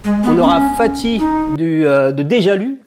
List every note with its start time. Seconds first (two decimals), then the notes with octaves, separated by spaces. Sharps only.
0.04 G#3
0.23 B3
0.43 C#4
1.19 D#4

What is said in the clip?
On aura Fatih du, euh, de Déjà Lu.